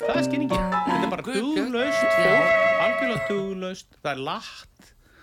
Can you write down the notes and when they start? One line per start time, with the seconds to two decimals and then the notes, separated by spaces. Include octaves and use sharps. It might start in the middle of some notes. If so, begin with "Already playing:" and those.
0.01 A#4 D5 D#5
0.14 C3 D5 E7
0.50 F#3 D5 C#6
0.72 G#5 B5 E6 A6
0.87 F#2 F4 A5 B5 G#6
1.83 C#5 E5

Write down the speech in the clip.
Það er skinningin Þetta er bara já. fólk algjörlega duglaust, það er látt